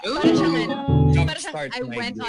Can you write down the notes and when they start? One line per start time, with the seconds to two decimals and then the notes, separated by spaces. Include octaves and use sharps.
0.24 C#2 B3 E4
0.38 E3 C#5
0.69 C#4
0.88 E2 B2 D3